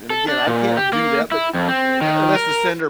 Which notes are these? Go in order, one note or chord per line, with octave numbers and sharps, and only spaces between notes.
A4
D4
A#2
G4
A#3
E4
F2
C4
D#3
A#4